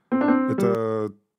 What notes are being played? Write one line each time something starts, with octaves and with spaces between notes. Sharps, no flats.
C4
D4
C4
G3